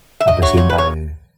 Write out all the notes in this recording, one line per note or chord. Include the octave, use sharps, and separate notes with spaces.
E5
F#3 D#5
F#3 C#5
A#2 C#5
A#2 B4
C#5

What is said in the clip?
la presidenta de,